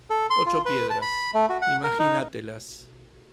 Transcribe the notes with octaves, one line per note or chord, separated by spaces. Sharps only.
A4
C6
F4
B4
A5
B5
A3
F#4
F#5
A#4
D#4